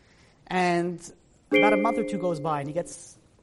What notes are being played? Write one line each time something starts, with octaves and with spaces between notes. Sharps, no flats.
D4 G#4 C5 C7 D7 G7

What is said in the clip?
And about a month or two goes by, and he gets